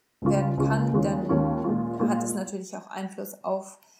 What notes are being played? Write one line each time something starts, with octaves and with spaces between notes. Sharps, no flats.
C#2 C#3 G#3 F4
C#2 C#3 G#3 F4
D#2 D#3 G#3 C#4 F4
D#2 D#3 G#3 C#4 F4
A#2 G#3 F4
A#2 G#3 F4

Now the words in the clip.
werden kann, dann hat es natürlich auch Einfluss auf